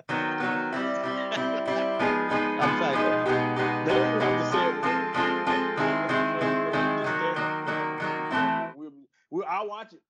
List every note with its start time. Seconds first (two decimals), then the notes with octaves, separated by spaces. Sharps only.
0.09 D#3 F#3 B3
0.40 D#3 F#3 B3
0.72 G3 C4 E4
1.03 G3 C4 E4
1.36 G3 C4 E4
1.67 G3 C4 E4
1.99 F3 G#3 B3 D#4 G#4
2.30 F3 G#3 B3 D#4 G#4
2.61 F3 G#3 B3 D#4 G#4
2.93 F3 G#3 B3 D#4 G#4
3.26 B2 G#3 B3 D#4 G4
3.56 B2 G#3 B3 D#4 G4
3.89 B2 G#3 B3 D#4 G4
4.20 B2 G#3 B3 D#4 G4
4.51 F3 G#3 C4 F4 A4
4.83 F3 G#3 C4 F4 A4
5.15 F3 G#3 C4 F4 A4
5.46 F3 G#3 C4 F4 A4
5.77 D#3 G#3 C4 E4 G#4
6.09 D#3 G#3 C4 E4 G#4
6.41 D#3 G#3 C4 E4 G#4
6.73 D#3 G#3 C4 E4 G#4
7.04 D#3 F#3 A#3
7.36 D#3 F#3 A#3
7.67 D#3 F#3 A#3
8.00 D#3 F#3 A#3
8.31 E3 A3 C4 E4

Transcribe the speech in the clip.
I'm saying it now. They don't even have to say a word either. That's the thing. That's the funniest thing. They can just stare forever at each other. We'll, we'll, I'll watch it.